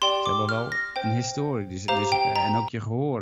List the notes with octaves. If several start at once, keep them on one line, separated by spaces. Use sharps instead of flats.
G4 D5 G5 C6
D6
F6
A#6
C5 G5
G4 C5 F5 A#5
G5
A#5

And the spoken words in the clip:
ze hebben wel een historie. Dus, dus, en ook je gehoor.